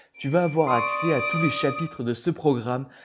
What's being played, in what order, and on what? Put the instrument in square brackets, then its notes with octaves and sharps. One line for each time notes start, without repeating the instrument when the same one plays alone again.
[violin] D7
[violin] D5 D7 [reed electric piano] C6 C#6 [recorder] D#6